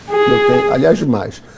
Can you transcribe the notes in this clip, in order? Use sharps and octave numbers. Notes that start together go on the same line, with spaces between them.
G#4